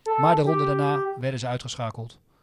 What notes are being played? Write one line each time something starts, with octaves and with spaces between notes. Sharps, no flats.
A4
G4